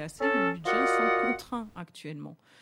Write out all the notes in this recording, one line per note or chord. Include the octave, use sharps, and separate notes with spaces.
C#4 A4
F4 F#4 A#4 D5 D#5 F#5